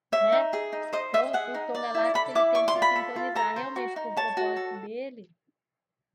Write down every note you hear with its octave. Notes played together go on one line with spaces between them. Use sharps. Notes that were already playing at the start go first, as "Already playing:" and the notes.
C#5 E5
D#4
G#4
D#4
C5 D#5
D#5 E5
G#4 F#5
D#4
D5
E4
A4 B5
E4 D6
D5 C#6
C6
F4
B5
A4
F4
A4 A#5
C5
F#4
D#4
C#5 A5
F#4
A4